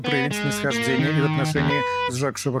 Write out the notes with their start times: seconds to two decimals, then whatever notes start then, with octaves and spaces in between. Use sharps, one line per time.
0.04 B3
0.31 G#3
0.70 A#3
0.99 D#3
1.56 D#2
1.70 B4